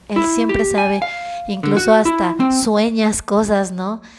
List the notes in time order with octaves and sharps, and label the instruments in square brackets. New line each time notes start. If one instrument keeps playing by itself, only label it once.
[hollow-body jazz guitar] E4
G4
G#5
F5
D3
F#4
E4
C4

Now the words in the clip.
Él siempre sabe, incluso hasta sueñas cosas, ¿no?